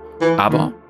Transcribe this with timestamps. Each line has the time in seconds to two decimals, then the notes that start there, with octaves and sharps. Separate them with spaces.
0.21 E3
0.49 D#3